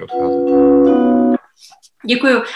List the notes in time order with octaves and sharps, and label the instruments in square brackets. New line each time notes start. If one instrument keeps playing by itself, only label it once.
[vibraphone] C#4 F4 B4 F#5
C#4 F4 B4 F#5
B3 D#4 F#4 C#5 F5